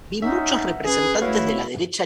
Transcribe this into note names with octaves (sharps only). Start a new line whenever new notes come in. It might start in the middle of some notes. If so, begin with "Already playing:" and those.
C#4 D#4 E5 F#5
C#4 G#4 B4
A3 E4 F#4 C#5 F5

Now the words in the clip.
vi muchos representantes de la derecha